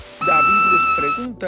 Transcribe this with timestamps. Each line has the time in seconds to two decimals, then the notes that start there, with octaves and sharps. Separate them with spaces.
0.24 E6